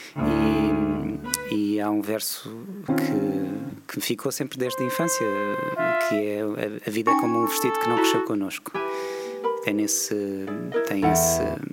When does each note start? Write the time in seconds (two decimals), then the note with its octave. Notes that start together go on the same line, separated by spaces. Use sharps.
0.16 D2
1.23 B4
2.88 D#3 C4 C#4 F4
4.68 C5
5.76 F4 E5
7.07 C#4 D#4 G5 G#5 C#6
7.45 A4
7.97 E4 F#4 A#5
8.74 E4 G4 B4 G#5
9.44 A#4 B5
10.47 E4 G#4 D5
10.72 E4 A#4 D#5
11.02 E2 A4 F#5 G5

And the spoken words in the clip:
E, e há um verso que, que me ficou sempre desde a infância, que é a, a vida é como um vestido que não cresceu connosco é nesse tem esse